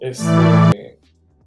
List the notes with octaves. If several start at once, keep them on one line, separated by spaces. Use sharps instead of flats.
A2 E3 A3 D5